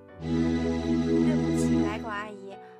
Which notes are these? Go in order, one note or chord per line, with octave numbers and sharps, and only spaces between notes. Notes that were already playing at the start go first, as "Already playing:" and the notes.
D#2 B3 E4 G#4 B6